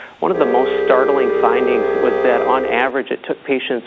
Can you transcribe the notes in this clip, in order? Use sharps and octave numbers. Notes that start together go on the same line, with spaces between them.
C2 G4 G#4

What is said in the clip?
one of the most startling findings was that on average it took patients